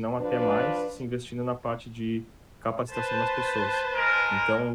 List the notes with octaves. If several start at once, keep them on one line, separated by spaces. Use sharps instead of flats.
F3 D4 F4 B4
B4 C5 A5
G#3 A#4